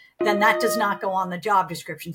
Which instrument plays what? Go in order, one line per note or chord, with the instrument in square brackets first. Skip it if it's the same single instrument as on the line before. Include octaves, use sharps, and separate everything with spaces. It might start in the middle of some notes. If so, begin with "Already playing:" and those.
[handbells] F4 [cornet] D#5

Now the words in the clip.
then that does not go on the job description.